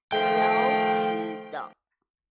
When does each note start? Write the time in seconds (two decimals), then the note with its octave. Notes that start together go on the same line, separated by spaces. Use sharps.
0.12 D#3 F3 A3 G5